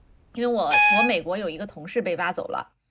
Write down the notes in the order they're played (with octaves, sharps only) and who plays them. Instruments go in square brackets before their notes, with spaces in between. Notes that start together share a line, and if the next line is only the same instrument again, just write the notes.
[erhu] G#5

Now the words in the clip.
因为我我美国有一个同事被挖走了，